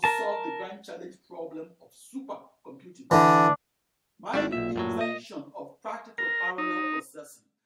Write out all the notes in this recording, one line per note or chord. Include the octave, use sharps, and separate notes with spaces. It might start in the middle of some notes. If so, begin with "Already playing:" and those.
A#4 A5
D3 E3 D4
G#1 G3 A3 D4
B1 E2 A#2 E5
F#2 A2 F#3
D#5
A#4
D#4